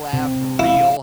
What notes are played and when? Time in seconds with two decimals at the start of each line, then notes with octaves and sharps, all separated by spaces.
0.13 C3
0.59 E4 F5